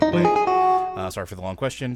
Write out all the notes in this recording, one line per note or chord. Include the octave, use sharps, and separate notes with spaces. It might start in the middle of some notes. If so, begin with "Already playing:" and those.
D#4
F3
G#4
G#4
F#4